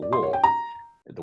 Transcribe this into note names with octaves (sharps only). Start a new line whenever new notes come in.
D5
C6
C#5
G5
A#5